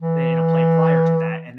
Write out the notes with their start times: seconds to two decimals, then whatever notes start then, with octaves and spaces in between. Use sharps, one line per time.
0.01 E3